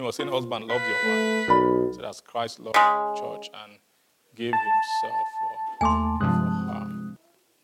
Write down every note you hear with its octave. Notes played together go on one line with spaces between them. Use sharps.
F4
B4 F5
A3
B1 A#4 D5 B5
C#3 G#3
A5
D#2 A3 G#5 C6 D6
G2 C3 F3 G#3 D#6 F#6